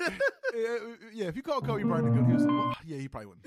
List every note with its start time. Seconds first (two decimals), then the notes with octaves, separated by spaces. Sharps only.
1.62 C#2
1.84 A#3
2.03 A#2
2.17 B2
2.31 D4
2.49 C6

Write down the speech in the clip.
yeah, if you call Kobe Bryant the good, he was well, yeah, he probably wouldn't.